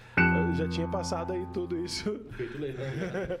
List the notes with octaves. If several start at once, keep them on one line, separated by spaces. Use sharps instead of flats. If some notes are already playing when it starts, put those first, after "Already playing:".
F2 F#6 C#7 E7